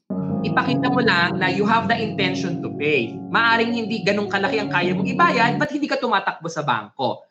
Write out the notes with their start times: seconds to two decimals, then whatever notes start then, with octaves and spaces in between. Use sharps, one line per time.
0.10 F#2
0.29 G#1
0.48 E3
0.67 C#3
0.86 F#2
1.04 G#1
1.24 E3
1.42 C#3
1.62 F#2
1.80 G#1
1.99 E3
2.18 C#3
2.37 F#3
2.56 A2
2.75 F#4
2.93 C#4
3.12 F#3
3.32 A2
3.51 F#4
3.69 C#4
3.88 F#3
4.07 A2
4.26 F#4
4.45 C#4
4.64 D3
4.83 F#2
5.02 F#2
5.20 F#3
5.40 D3